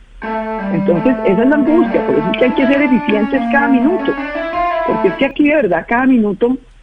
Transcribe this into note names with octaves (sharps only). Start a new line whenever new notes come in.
A3
G3
A3
A#3
G3
A3
A3
E4
D4
E4
D4
C#4
A#3
A#3
A3
C#4
D4
E4
F4
E4
A3
E4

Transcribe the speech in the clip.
Entonces, esa es la angustia, por eso es que hay que ser eficientes cada minuto, porque es que aquí de verdad cada minuto